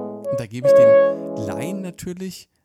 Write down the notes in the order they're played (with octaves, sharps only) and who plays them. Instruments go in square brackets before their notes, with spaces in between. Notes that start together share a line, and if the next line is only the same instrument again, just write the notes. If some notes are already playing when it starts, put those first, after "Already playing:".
Already playing: [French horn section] A2 G#3 B3
C#5
E3 G#3 C#4 C#5